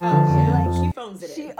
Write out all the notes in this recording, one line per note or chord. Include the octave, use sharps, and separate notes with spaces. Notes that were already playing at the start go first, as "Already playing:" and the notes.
Already playing: F3 A5
D3
F2
F2
F3